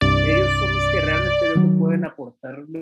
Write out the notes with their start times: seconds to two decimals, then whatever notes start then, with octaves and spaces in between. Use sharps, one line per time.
0.01 C2 G2 C3 D5
1.55 D#3 F#3